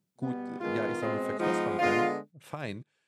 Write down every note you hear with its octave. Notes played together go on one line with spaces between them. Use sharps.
B2 G3 B3
G#2 D#3 G#3 B3 F4
B2 G#3 C4
G#2 F3 G#3 B3 D#4
D3 G#3 B3 F4